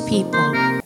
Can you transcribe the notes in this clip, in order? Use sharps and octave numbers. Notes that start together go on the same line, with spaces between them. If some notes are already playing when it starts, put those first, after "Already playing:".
Already playing: C3 A#3 D#4
F3
A#3 C5
C3 A#4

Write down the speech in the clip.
people.